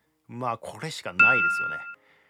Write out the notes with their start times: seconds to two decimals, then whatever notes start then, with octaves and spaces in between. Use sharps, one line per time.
1.19 F6 E7